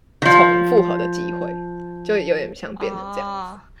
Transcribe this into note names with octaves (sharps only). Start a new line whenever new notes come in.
D#3
F3